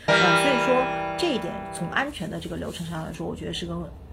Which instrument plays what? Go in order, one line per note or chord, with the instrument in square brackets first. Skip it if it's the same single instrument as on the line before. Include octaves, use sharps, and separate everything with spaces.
[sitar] E3 G3 A#4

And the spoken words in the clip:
呃，所以说这一点从安全的这个流程上来说，我觉得是跟